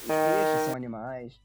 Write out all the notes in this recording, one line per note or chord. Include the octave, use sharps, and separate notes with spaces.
D#3